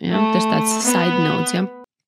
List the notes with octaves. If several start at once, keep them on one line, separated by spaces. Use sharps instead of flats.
A3
B3